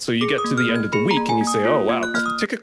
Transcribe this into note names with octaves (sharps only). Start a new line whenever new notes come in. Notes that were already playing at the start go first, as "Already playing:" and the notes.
G#4 D6
D#6
A#3
F6
A#3
G#6
G#4 B5
A#5
A#3
G#5
A#3
D#6
F4
A#3
F#6
A#3 F6
D#6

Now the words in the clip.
So you get to the end of the week and you say, "Oh wow, ticket